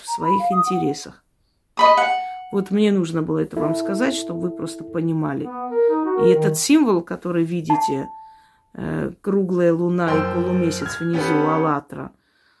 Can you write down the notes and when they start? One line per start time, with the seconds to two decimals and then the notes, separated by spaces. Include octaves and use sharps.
0.08 A#5
0.22 B5
0.39 F5
0.52 D#6
0.66 F#5
1.77 D#5 B5 D#6
1.97 F#5
3.57 E4 A4
5.41 B3
5.70 A#4
5.89 D#4
6.05 F#4
6.16 A#4
6.33 D#3
7.70 A5
10.07 F#1 F3 G5 C6 E6
10.82 F6 G#6
11.13 B3 C#4 G4 A4 B4 F#5